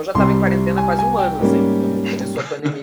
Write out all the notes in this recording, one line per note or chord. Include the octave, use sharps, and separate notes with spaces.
C2 C3 G3 C4 C6
G#5
G#5
G5
G#2 G3 A#3 C#4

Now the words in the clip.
Eu já estava em quarentena há quase um ano, assim, quando começou a pandemia.